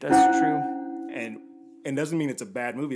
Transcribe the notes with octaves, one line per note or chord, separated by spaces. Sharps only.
C#4 D4 E4 C5 F#5